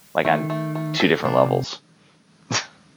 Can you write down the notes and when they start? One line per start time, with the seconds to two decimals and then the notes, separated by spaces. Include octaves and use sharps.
0.25 D#3 A3
0.50 A3
0.75 A3
1.00 A4
1.24 C3 D4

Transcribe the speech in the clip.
like on two different levels.